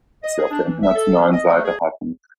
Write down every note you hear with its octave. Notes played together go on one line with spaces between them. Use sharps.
D#5
G#4
D4
E3
E5
A4
C#4
D#5
A3
G#4